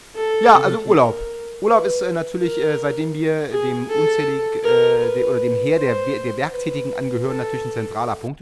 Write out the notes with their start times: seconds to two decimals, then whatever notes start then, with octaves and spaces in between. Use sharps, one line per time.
0.15 A4
0.90 A#4
1.65 B4
2.39 A#4
3.51 G#4
3.89 A4
4.64 A#4
5.00 B4
5.76 C5
6.50 B4
7.25 A4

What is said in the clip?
Ja, also Urlaub. Urlaub ist äh, natürlich, äh, seitdem wir dem unzählig äh, de, oder dem Heer der, der Werktätigen angehören, natürlich ein zentraler Punkt